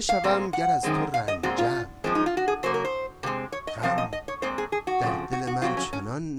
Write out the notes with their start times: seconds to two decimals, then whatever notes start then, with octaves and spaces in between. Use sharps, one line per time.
0.09 F5
0.24 A#2 G#3 C4
0.53 F#5
0.83 F#2 D#3 G#3 C4
1.14 F5
1.28 D#5
1.43 A#2 G#3 C4 F#4
1.58 F4
2.04 F#2 F3 G#3 C4
2.15 D#4
2.26 F4
2.37 F#4
2.48 G#4
2.63 C#3 F#3 A#3 C5
2.74 A#4
2.85 C5
3.23 C3 F3 G#3 C4
3.52 C#5
3.67 D#5
3.83 F#2 F3 C4 F5
3.98 D#5
4.13 D#5
4.28 C#5
4.42 A#2 G#3 C4 C5
4.58 G#4
4.72 G#4
4.87 F#4
5.02 F2 C#3 F3 C4
5.33 F#4
5.47 F#4
5.62 F2 C3 F#3 C4 F4
5.77 C#4
5.93 C#4